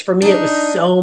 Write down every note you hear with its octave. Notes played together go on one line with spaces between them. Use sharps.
D4 D#4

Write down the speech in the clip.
for me, it was so